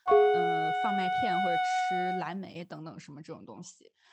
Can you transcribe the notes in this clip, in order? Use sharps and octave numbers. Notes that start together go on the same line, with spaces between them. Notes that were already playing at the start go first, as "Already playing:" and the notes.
G#4 F5 F#5 C#6